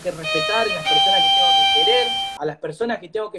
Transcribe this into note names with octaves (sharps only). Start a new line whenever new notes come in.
D#5
G5